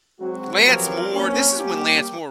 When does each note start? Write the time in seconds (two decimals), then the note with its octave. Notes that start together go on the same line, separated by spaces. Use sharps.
0.19 F#3 G#3 C4 F#4
0.65 F3 F#3 B3 C4 G4 A#4
1.13 A#3 C4 C#4
1.59 G3 A#3 G4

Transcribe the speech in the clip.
Lance Moore. This is when Lance Moore